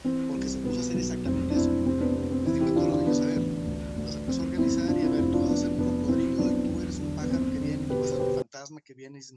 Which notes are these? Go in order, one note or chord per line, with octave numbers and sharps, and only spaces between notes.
E3 C4
C2
B2 B3
B1
F1 C4
D4
F1 C4 E4
C3 C4
B3 D4
C3 B3
C4
E2 C4 E4
E4 G4
D3 D4 F4
D4 F4
D3 B3 D4
A1
D2
D2
F2 C4
G1 C4 E4
C3 D4 F4
C4 E4
F1 C4 E4
D4 F4
F2 B3 D4
F2 B3 D4
B2 C4 E4
B1 B3 D4
E1
D3
B3
G1 C4
D3
B2 G4 B4
C5
B2 G4 B4